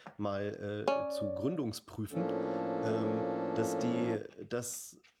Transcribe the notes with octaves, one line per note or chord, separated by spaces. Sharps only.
C#4 C#5 D5
A2 F3 A#3 C#4 D4 A4